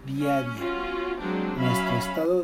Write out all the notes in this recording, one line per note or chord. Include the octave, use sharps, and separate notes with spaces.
C#4
C#4 F4 F#4
F#3 G#3 A#3 C4 D4
F#3 C#4 E5 F5 B5